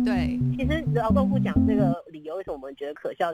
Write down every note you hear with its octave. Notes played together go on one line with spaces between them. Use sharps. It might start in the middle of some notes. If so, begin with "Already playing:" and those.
Already playing: B3
D2
C3
D2
D3
E2 G3 B3
C3
F2 A3 C4
D3